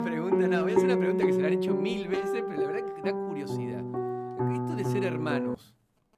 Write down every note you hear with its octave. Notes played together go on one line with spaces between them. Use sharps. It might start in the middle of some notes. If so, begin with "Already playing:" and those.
Already playing: A#3
F#3
F#3
F#3
G3
G4
G4
G3
B2
F#4
B2
B2
B3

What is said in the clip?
pregunta, no, voy a hacer una pregunta que se la han hecho mil veces, pero la verdad que da curiosidad. Esto de ser hermanos,